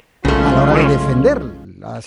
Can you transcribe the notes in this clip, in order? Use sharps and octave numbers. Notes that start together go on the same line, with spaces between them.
B1 C#3 G#3 A3 C#4 F4